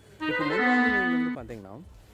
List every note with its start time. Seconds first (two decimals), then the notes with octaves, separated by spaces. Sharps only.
0.21 D#4
0.31 B4
0.40 C5
0.49 A4
0.59 B3